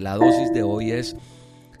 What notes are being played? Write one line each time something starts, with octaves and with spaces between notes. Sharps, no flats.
E4 F4 D5 D#5 F5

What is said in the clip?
La dosis de hoy es